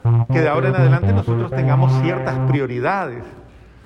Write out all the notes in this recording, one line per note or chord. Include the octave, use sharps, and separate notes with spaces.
A#2
C3
C3
C3
G2
A#2
C3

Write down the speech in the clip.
que de ahora en adelante nosotros tengamos ciertas prioridades,